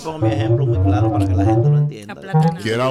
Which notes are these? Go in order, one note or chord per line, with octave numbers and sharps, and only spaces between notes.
A2
G#2
A2
A#2
C3
A#2
F#2
G2
G#2
A2
G#2
G2
F#2
G2
A2
A#2
D3
D#3
E3